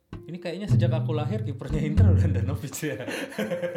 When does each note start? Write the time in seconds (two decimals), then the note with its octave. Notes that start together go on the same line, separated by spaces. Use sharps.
0.13 F4
0.68 G#2 B2
1.69 F3 G#3
1.97 F#2 A2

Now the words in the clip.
Ini kayaknya sejak aku lahir kipernya Inter udah Andanovic ya.